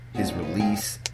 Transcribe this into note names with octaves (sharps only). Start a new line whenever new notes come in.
A3 C4 D4 F4 F#4 G#4
D#3 D#4
D#2 D#4 G4 B4
G2 G#3 F5 G5 G#5